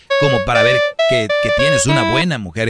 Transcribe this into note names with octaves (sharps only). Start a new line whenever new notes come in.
C#5
D5
E5
D5
D5
C#5
E4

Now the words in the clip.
como para ver que, que tienes una buena mujer.